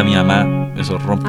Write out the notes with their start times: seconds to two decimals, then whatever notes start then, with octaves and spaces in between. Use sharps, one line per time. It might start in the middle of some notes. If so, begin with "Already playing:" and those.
Already playing: C#3 F#3 C#4
0.80 C#3